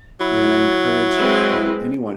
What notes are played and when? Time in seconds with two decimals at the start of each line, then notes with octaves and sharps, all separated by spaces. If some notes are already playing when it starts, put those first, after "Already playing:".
0.20 F#3 E4
1.18 G#3 C4 B4